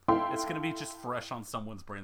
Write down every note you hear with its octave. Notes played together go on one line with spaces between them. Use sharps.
E4 A4 F5 G5 C6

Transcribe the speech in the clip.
it's gonna be just fresh on someone's brain.